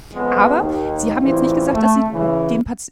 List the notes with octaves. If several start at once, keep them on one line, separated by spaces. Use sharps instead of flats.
F2 C#3 F3 G#3 B3
D#2
A2 C#3 E3 G3 C4 F4
A3
C#3 E3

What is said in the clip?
Aber sie haben jetzt nicht gesagt, dass sie den,